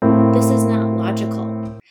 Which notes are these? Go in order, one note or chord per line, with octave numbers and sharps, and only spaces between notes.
A2 A#3 C4